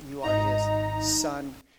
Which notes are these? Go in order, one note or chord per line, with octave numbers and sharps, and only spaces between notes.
G#1 D#4 A#5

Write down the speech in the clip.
you are His son